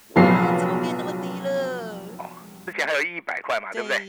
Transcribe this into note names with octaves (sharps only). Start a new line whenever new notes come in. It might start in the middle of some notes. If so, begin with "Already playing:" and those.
F1 A#1 F#3 B3 F4 C7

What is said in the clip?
啊，怎么变那么低了？哦，之前还有一百块嘛，对不对？